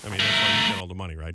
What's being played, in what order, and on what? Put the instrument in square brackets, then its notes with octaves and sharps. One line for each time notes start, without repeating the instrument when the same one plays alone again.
[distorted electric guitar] A3 A#4